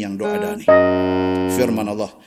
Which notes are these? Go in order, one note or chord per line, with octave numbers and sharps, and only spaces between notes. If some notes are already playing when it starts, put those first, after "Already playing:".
G#3
F#2 D#5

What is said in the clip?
yang doa ada ni. Firman Allah,